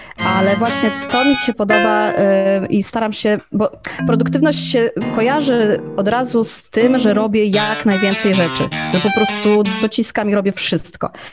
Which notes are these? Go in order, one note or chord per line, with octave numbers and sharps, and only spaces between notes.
F#2 A2 F3 C6
C#4
F#5 G#5 D#6
F4 C5
E3 C4
D3 D#3 F3 G3 A#3 B3
C#3 E3 B3 C4 D#4
D3
F#4
A3
C3
D#2
D3
G5
G#3
A3